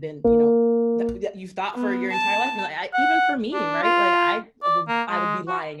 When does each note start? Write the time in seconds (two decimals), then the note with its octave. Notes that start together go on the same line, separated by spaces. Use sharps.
0.24 A#3
1.74 B3
2.12 A5
2.94 F#5
3.53 D4
3.83 F4
4.63 D5
4.88 A#3
5.09 G#3
5.47 F#4